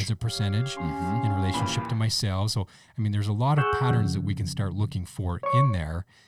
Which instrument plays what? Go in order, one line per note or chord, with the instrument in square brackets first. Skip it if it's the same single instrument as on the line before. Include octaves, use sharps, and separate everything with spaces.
[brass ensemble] G4 C#5 F5
[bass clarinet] C#4 [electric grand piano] C6
[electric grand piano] D#2 A#2 E3 [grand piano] B5
[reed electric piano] G#4 F#5 C#6 E6 F#6 G6
F2 C#3
C#5 C#6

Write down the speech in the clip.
as a percentage Mhm. in relationship to my sales. So, I mean, there's a lot of patterns that we can start looking for in there,